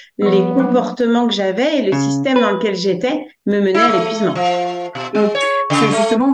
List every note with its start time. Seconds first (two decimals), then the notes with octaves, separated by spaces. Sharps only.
0.22 F3 G3 B3
0.59 F#3 A#3 D4
1.92 C#3
2.36 B4
3.74 E4
3.88 A3
4.35 F3
4.95 B2
5.15 G#3
5.35 C#5
5.70 C#3
5.92 A3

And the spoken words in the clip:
les comportements que j'avais et le système dans lequel j'étais me menaient à l'épuisement. Hmm. Parce que justement,